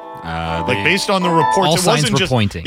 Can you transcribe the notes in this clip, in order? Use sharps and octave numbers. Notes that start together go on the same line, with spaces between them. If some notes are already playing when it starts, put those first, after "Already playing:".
Already playing: C3 E3 A3
E3 A3 D4
E3 B3 E4 B5
A5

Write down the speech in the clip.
Uh, Like based on the reports, All it signs wasn't were just pointing.